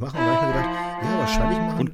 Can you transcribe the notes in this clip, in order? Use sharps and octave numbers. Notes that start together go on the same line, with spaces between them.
E4
F3
A3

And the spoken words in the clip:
machen. Und da habe ich mir gedacht, ja, wahrscheinlich machen, Und